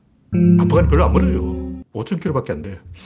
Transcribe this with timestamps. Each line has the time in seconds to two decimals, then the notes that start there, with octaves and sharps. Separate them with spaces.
0.33 G#2 F3
0.77 D2
1.14 F#3 C4